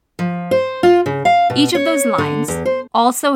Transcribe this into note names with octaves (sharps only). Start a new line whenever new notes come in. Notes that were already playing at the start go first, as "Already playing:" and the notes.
F3
C5
F4
C#3
F5
B2
C#5
D3
E2
C5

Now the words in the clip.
Each of those lines also